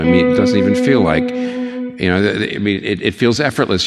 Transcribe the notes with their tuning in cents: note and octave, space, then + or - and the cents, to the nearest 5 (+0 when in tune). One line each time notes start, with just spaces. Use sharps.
B3 +15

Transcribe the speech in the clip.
I mean, it doesn't even feel like you know, I mean, it, it feels effortless.